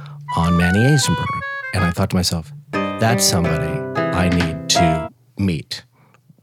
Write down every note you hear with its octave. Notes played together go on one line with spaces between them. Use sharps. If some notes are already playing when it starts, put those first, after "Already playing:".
B5
D5
F#5
G5
B4
C#6
C#5
C5
G#4
G2 C5 D5 D#5
G3
C3 B4
E3 G#4
C5
A#3 E4 E5 F5